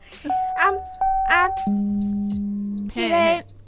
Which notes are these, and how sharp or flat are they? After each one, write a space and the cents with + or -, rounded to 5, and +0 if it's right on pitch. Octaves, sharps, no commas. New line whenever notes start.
F#5 +10
G5 -35
G#3 -40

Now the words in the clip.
啊啊，嘿迄个